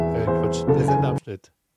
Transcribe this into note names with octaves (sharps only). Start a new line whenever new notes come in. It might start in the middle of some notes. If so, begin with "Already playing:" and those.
Already playing: E2 E5
E2 C5
F#1 A4
G#5